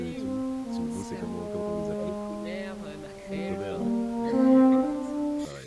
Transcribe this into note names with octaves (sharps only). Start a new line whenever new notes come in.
C4
A#3
G#3
G3
G3
A#3
C4
D4